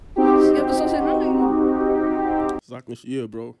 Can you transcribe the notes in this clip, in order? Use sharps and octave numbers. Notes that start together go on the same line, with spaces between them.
C4 D#4 F#4 G4